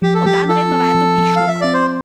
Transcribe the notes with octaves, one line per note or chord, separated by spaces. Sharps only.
F3 G4
A4
F3 G4
F4 A4
C4
F3
F3
F4 F5
E5
C4 D5
C5